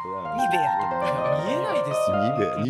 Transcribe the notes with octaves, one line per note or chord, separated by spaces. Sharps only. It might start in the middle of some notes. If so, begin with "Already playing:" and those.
Already playing: A#5 C6
F5
G5
A5
A#5
C6
C5
D5
D#5
D5
A#4
C5
D5
D#5
F5
D#6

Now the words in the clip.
うんニベアとや見えないですよニベ本当に。